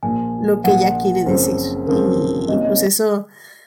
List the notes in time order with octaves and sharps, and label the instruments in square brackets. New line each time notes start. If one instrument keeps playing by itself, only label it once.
[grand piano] A#1 A#2 F3 A#3 [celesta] G#5
[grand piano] A#1 A#2 F3 A#3 [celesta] F#5
[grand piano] F#1 F#2 F3 C4 [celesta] C5
[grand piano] F#1 F#2 F3 C4 [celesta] A#4
[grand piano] C3 D#3 A#3 C#4 F#4 [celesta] D#5
[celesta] D#5